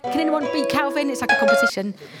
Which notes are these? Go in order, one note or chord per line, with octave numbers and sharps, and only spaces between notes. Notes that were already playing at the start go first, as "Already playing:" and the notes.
G3 B3
E4 B4 C#5
A3 C#4 G#5
F5